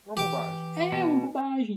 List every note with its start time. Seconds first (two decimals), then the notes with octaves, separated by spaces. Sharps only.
0.17 E3 G4 D6
0.92 B2